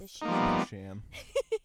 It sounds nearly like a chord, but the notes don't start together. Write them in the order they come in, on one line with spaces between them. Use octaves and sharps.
D#4 A#3 F3 G3 B3